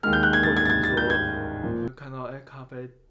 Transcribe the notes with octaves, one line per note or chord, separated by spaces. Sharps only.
D#2 D#3 G#3 F6
G6
F#6
G#6
A6
G#6
A6
G#6
A6
G6
G#6
A#2 F3